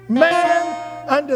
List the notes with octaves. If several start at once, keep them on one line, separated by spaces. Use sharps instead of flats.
C4
F4
D#4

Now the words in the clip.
man, unto